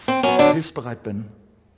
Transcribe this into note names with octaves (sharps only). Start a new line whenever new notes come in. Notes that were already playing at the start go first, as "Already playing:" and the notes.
C4
F#3 B3 C#4
D3 D4